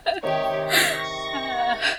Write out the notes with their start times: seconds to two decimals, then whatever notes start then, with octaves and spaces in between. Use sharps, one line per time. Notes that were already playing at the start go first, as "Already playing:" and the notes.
0.23 C3 D#3 G4 C#5
0.72 C#6 A#6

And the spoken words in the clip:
Uh,